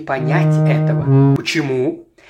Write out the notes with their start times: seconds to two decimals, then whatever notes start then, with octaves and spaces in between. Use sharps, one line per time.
0.17 D#3
1.04 C#3